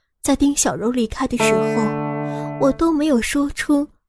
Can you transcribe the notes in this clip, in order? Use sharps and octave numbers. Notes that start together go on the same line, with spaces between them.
D3 A3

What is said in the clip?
在丁小柔离开的时候，我都没有说出